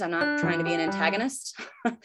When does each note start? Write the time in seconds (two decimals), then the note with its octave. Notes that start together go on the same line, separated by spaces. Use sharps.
0.21 D4 F#6
0.43 E3
0.66 G4
0.88 G3